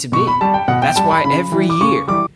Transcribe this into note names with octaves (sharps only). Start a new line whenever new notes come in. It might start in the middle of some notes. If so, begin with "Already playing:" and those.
B2 C#6
B5
G3 A5
G5
B2 F#5
G5
G3 A5
B5
C#3 B5
E3 G3
D6
C#3 C#6
E3 G3 D6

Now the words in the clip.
to be. That's why every year